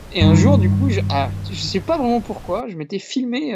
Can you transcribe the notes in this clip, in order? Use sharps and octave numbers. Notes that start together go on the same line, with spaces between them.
G2 D#3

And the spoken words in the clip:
Et un jour, du coup, je, ah, je sais pas vraiment pourquoi, je m'étais filmé